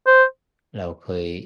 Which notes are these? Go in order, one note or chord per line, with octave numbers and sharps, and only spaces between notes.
C5